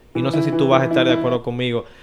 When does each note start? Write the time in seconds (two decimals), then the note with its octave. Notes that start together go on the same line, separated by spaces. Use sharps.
0.15 E3
0.33 E4
0.52 E3
0.72 E3
0.91 E4
1.09 E4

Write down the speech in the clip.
Y no sé si tú vas a estar de acuerdo conmigo.